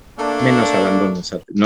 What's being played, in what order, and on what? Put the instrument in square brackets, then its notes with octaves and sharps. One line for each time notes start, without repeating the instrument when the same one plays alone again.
[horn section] A3 A#3 D4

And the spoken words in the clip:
menos abandonos ha tenido.